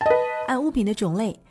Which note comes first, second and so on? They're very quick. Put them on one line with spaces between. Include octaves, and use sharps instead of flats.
A5 D#5 B4